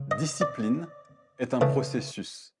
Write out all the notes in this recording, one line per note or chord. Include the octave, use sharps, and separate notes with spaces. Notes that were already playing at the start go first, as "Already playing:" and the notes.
Already playing: C#3
D#5
D5
C#3 E3 A3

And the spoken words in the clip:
discipline est un processus